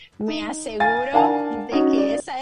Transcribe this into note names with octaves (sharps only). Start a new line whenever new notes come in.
D#4
F5 G#5 A6
D4 A#4 F5 F#5 G#5 A5
C#4 D#4 F#4
D5